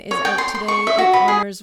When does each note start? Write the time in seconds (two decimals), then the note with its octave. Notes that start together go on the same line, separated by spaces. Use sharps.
0.11 C#5
0.25 G5
0.38 C6
0.55 C6
0.68 C#6
0.87 E5
0.98 F#4
1.13 B5
1.28 G#4